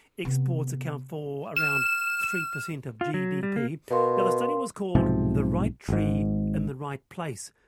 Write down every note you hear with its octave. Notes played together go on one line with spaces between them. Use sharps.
C3 B3
F6 E7
F4
F#3
G3
A#3
B2 A#4 F5 C6
B1 G#2 C3 F3
G#1 G#2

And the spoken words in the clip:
Exports account for around 3% of GDP. Now, the study was called The Right Tree in the Right Place.